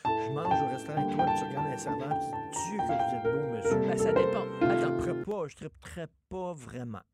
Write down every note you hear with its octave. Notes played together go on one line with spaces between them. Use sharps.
A2 A3 A5
A5
G5
D3 G3 A#3 G5
G5
A5
A5
D3 A3 A5
G5
A5
A#5
A#2 A3 G5
F5
G5
A#4
A#4
C3 G3 A#3 A4
A4
A#4
C5
C3 D#3 A3 F4